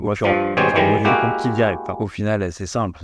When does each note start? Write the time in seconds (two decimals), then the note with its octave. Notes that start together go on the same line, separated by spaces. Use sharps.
0.24 G2 F3
0.57 G#1 B2 G3 G#4 C5 C#5
0.75 D#3 E3 G3 G#3
1.05 G#3 A#3 E4 F#4 G4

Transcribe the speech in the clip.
moi, enfin, moi, je suis conquis direct. hein. Au final, c'est simple.